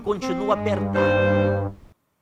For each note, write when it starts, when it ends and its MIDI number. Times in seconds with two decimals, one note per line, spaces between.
0.22 0.51 60
0.54 1.66 43
0.54 0.85 56
0.95 1.61 39
0.95 1.61 55
0.95 1.61 72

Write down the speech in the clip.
continua apertado.